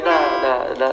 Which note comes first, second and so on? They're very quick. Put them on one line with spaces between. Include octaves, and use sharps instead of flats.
G4 F4 E4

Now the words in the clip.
da, da, da,